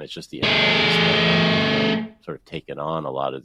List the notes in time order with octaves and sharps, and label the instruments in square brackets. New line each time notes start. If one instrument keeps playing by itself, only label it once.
[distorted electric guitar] A3 G#4